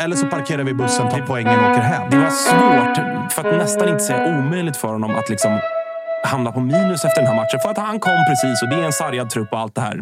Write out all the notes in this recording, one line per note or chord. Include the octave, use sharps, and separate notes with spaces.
C#4
B3
B3
C#4
B3
G#3
G#3
B3
C#5
E5
E5
E5
E5
F#5
E5
C#5